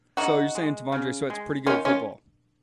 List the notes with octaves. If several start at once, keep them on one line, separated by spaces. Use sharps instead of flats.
C#3 D#4 F#4
G#3
C#3
G#3
D#3 C#4 F4
C#4 F4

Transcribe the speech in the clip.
So you're saying T'Vondre Sweat's pretty good at football?